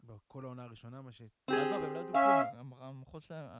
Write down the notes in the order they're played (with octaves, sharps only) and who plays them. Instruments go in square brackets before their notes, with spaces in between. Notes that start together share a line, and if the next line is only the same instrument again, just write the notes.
[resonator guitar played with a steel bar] C4 G4 G#4
[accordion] C#4 E5 [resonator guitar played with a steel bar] F5